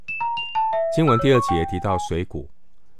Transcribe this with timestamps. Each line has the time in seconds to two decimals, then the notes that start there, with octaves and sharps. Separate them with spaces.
0.08 E7
0.20 A#5
0.37 F7
0.55 A5
0.73 E5
1.07 E6
1.19 C#5
1.35 C#6
1.49 G5
1.89 G#5